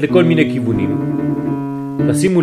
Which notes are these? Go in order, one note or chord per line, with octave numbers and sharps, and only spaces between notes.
B2
C#3
D3
C#3
D3
C#3
D3
C#3
D3
C#3
D3